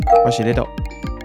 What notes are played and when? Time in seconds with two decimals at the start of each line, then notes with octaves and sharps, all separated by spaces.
0.07 G5
0.10 F5
0.12 A#4
0.15 G#5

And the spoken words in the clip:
我是 Little，